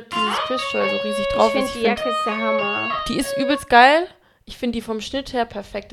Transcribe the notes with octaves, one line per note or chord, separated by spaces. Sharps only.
F4
D#5
C#5
C#5
D#5
C#5
C#5
D#5
C#5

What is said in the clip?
dieses Chris Joy so riesig drauf ich finde, ist. die Ich find, Jacke ist der Hammer. die ist übelst geil. Ich finde die vom Schnitt her perfekt.